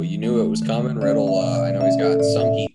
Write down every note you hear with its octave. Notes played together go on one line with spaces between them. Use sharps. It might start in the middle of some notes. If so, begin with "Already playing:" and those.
Already playing: E3
A3
D3
C#4 D5
E5
B2
D5
C#4 E5
A4
A2 D5
E5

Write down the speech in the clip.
you knew it was coming. Riddle, uh, I know he's got some heat